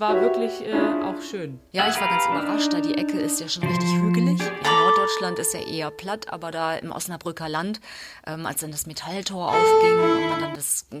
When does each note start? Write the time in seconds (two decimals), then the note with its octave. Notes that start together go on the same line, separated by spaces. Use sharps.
0.08 F#4 G4 B4 C#5 E5
0.72 C#4 D4 E4 F4 G#4
1.79 G#4 E5 F#5
1.94 G4 A#4 B4 F5
2.32 D4 D#4
3.63 F3 C5
4.40 G4 G#4 D5
4.64 A4 A#5 B5 D6
9.50 A4
9.99 E4